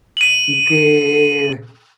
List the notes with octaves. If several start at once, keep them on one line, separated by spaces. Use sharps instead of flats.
D#7 F#7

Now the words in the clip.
y que,